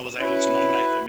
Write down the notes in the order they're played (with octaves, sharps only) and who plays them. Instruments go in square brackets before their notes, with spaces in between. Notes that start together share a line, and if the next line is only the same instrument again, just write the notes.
[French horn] C#4 [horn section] E4 F#4 B4